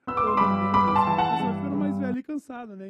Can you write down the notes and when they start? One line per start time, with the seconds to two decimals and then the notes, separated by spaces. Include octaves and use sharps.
0.07 B3 E6
0.17 D6
0.27 C6
0.37 G2 B5 D6
0.73 B3 B5 D6
0.88 D6
0.96 A5 C6
1.07 E3
1.18 F#5 A5
1.40 G2
1.73 G2